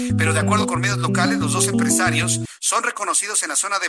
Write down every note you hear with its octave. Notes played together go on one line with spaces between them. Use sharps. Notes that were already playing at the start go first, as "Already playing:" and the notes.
Already playing: B3
G#2
G4
G3
B3
B2
B2
G3
C#4
A#2
G4
A#3
E4
A#2
A#2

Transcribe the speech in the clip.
Pero de acuerdo con medios locales, los dos empresarios son reconocidos en la zona de